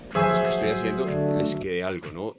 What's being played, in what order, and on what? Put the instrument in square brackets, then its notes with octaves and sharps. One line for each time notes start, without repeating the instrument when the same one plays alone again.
[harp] F#3 [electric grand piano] G#4 C5 G#5 [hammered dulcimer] E5
[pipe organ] D3 A3 D4